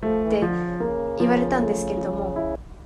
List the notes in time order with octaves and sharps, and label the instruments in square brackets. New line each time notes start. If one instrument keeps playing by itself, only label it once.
[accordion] F3 [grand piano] A3
[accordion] E3
[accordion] D3 [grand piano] F3
[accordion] C#3
[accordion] C#3 [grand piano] A#3
[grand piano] F3
A3
F3
E4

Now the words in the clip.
て言われたんですけれども